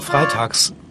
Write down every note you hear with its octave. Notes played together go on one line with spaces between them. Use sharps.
F4 C#5 D5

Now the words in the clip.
freitags